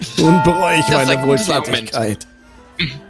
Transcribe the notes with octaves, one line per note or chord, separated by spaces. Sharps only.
D#5 A5 F6
E5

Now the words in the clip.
Nun bereue ich Das meine Wohltätigkeit.